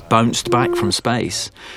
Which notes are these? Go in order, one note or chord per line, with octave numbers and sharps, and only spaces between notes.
F4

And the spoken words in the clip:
bounced back from space.